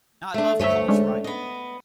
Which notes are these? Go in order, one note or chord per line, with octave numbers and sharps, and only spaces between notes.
A3 D4
D2 G2 A3 C#5 E5
G#3 C#4 D4
B3 D#5